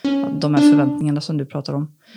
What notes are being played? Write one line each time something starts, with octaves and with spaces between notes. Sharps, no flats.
C#4
D4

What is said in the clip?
De här förväntningarna som du pratar om.